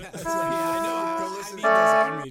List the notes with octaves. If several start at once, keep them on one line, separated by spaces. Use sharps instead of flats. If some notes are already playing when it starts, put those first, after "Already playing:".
E4
A3 C#4 D5